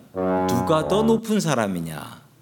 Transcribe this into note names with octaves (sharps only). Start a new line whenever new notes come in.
F#2
D2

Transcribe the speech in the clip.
누가 더 높은 사람이냐?